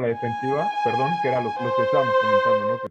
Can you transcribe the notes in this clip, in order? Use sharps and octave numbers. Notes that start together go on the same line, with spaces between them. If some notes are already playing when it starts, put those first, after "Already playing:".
G#5
C5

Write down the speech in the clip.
la defensiva, perdón, que era lo, lo que estábamos comentando, ¿no? Que